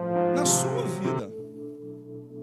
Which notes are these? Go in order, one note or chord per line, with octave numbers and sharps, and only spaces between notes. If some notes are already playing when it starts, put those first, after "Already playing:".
Already playing: F3
G#2
C3
F#3
C3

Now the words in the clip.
na sua vida.